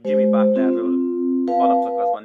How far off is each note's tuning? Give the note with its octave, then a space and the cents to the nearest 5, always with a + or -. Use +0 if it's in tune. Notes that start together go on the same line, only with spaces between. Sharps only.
G#3 +30 G4 +5 C5 +0
C4 +0 F4 +0
B4 -25 F5 +0 A5 -20